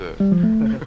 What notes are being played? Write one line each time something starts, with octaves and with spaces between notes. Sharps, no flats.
G3
F3
A3